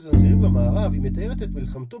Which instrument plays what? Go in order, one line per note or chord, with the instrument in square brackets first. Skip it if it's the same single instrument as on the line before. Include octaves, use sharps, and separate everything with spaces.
[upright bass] F#1 D4